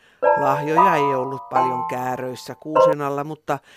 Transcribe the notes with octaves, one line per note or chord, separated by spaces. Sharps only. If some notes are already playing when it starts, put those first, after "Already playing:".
B4 D5 A5 A#5
F5 A#5 B5 D6 D#6
A#4 G5 A5 C6
B4 C5 D#5 A#5 C6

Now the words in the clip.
Lahjoja ei ollut paljon kääröissä kuusen alla, mutta